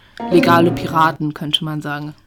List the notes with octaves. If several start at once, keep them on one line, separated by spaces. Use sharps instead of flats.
A#3
C4
B2
D3
C#3